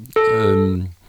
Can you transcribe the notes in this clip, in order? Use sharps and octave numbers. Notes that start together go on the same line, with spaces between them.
A4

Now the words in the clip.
ähm,